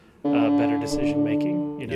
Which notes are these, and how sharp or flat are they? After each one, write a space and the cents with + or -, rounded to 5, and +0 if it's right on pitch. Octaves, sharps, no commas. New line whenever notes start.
D3 -35
D3 +10